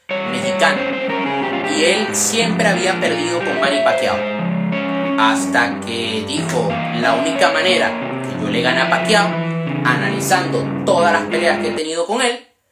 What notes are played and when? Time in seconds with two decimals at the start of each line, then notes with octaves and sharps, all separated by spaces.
0.11 G3 C#5
0.43 G3 C#5
0.76 C#4 C5
0.93 C5
1.09 C#4 A#4
1.26 G#4
1.42 G#2 G4
1.53 F4
1.64 G4
1.75 G#2
2.08 G#2
2.41 F3
2.74 A#3 F4
3.07 A#2 F4
3.40 G3 G4
3.57 E5
3.66 C#5
3.73 A#2 E5
3.90 C5
4.06 G#3
4.39 F3
4.72 C#4 C#5
5.05 C#4
5.38 G2
5.71 G2
6.04 G2
6.37 E3
6.69 A#3 F5
7.02 C#4 E5
7.35 A#2 C#5
7.68 A#3
8.01 C3
8.34 F2
8.67 F3 E4
9.01 F3
9.33 E3
9.67 C#3
9.99 G3
10.32 C#3
10.65 G2
10.98 G#3
11.31 G2 F4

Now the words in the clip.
mexicano y él siempre había perdido con Manny Pacquiao. Hasta que dijo, la única manera que yo le gane a Pacquiao, analizando todas las peleas que he tenido con él,